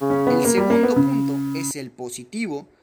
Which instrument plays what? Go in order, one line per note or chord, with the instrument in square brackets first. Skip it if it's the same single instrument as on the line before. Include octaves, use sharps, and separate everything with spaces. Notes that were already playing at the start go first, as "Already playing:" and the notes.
Already playing: [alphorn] C#3
[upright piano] C#4
B3
A#3
G3
A#3
B3
C#3